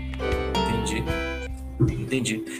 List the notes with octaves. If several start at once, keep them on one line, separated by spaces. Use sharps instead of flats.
D#4 G4 A4 B4 C5 F#5
C#3 F#3 A3 A#4 A5
E4 B4 G5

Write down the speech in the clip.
Entendi. Entendi.